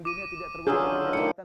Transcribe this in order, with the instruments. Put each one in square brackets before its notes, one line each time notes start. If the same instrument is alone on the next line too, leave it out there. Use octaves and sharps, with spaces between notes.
[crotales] D6 D#7
[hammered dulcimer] D3 F#3 F4 [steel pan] G#4 [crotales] E6 F6 G6
[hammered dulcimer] A2 D#3 [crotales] C#7